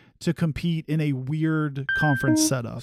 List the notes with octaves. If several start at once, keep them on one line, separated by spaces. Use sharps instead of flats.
G6
D#4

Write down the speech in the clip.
to compete in a weird conference setup.